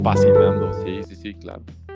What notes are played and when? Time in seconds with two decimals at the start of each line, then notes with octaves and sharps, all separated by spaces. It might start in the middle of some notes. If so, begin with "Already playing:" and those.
Already playing: G2 D3 F#3
0.15 B4
0.35 A4